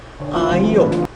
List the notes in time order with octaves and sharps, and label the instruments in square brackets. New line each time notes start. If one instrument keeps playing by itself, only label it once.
[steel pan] D3 C#5
A3 C4 F4
C#3 E3 F#3 A3 C4 C#4
G#3 A3 B3
C#3 E3 B3 D4 B4
F4